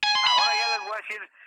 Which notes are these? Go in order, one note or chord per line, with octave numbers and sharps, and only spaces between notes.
G#5
C6
B5
G#5